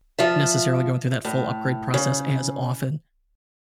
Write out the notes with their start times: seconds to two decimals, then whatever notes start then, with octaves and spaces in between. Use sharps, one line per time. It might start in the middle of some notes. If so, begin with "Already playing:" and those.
0.19 F3 F4 E5
1.25 A2
1.94 C#3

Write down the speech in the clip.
necessarily going through that full upgrade process as often.